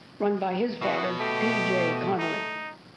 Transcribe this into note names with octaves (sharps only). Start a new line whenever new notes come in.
B2 E4 F#4
A3 G4
D#4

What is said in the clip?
run by his father, P.J. Connelly.